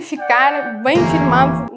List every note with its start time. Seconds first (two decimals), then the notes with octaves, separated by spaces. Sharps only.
0.18 D5 F#5 G5
0.95 G1 F2 E3 A#3 C#4 E4 G4 A#5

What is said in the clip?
que ficar bem firmado